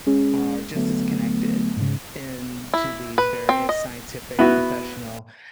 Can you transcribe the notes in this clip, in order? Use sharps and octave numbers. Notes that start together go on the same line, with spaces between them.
G#3 C#4 G#4
D3 F#3 A3 B3
G#2 C#3
E4
B4
C4
D#5
B3 E4 F#4